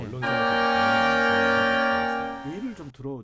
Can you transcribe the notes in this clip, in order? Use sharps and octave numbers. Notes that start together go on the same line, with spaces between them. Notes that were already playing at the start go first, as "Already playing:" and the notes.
A#3 C#4 A#4 D5 G5